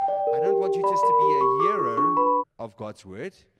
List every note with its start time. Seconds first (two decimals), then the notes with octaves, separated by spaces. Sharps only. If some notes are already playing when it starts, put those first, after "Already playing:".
Already playing: G5
0.08 D5
0.27 A#4
0.46 G4
0.65 G4
0.83 D5 B5
1.03 A#4 B5
1.21 G4 B5
1.41 G4 C#6
1.60 G#4 D6
1.79 F4 C#6
1.97 D4 C#6
2.17 B4 B5